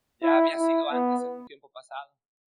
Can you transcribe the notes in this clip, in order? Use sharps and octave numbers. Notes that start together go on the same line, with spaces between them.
E4
E4
B3